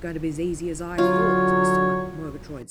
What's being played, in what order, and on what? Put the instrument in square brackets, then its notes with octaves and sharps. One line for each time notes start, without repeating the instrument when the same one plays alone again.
[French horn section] D3 F#3 [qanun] F4 [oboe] C#5